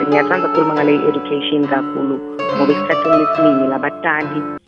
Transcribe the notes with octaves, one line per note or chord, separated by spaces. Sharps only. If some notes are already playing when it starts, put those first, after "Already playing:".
Already playing: G2 D3 F#3
G#4
A4
A#4
G2 D3 F#3 B4
G2 D3 F#3
C#5
G2 D3 F#3 C5
C#5
D5
E5
D#5
G2 D3 F3 E5
G2 D3 F3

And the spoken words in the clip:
ngiyathanda ukukhuluma ngale education kakhulu ngoba esikhathini lesiningi labatali